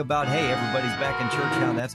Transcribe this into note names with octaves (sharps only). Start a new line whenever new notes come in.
G#2 B2 D#4 G#4 D#5 F#5
A#2 C#3
G#3 B3 F#4 A#4
B2 D#3
C#3 E3